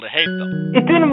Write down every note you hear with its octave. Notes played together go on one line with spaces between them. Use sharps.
G#6
F#3 F#6
D#3
B3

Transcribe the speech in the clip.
to hate them. It didn't